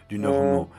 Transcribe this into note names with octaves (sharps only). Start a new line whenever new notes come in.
C#3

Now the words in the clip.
du Normand